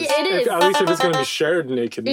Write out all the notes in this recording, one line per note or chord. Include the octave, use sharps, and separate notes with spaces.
D4
D4
D4
E4
C4
C4